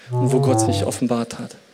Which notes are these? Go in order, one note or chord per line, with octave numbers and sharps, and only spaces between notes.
B2
C#3
A2
G2